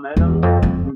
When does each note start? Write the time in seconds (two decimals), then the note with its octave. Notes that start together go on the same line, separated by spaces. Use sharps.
0.17 E2
0.43 F2
0.63 F2